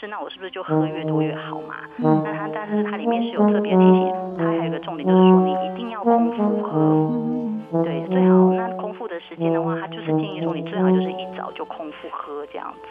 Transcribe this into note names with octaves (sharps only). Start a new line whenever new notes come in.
D#3
D#3
D#3
G#3
A#3
G#3
F#3
E3
F#3
A#3
G#3
D#3
E3
F#3
E3
D#3
E3
F#3